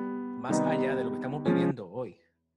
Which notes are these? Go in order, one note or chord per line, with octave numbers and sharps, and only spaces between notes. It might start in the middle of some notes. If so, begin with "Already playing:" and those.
Already playing: G3 B3
C3 D#3 G3 B3 D#4
F3 G#3 C#4 F4